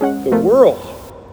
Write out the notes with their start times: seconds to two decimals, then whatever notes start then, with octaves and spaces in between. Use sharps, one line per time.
0.01 G#3 C#4 F#5
0.32 F3 A3 A#3 F4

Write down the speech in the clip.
the world